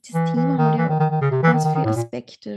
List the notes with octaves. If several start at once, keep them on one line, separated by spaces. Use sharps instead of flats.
E3
E3
D#3
E3
D#3
D#3
D#3
C#3
C3
E3
D#3
D#3
D#3
A2
A#2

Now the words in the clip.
das Thema hat ja ganz viele Aspekte.